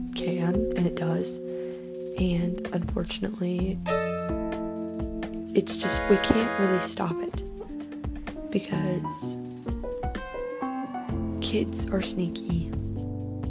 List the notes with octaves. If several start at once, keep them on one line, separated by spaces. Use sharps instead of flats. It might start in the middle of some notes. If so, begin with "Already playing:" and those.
F#4 C5
A4 C#5 D#5 A5
G#4 B4 C#5 D#5 F5
D#4
D#2
B5
B2
A#3
B4
F#5
B4
C#6
F#5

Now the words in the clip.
can and it does. And unfortunately, it's just, we can't really stop it because kids are sneaky.